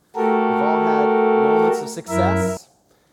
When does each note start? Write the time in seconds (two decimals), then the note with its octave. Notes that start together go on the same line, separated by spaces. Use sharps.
0.16 A3 F#4 G4 A4 A#4
2.09 F#2 E4 A#4 E5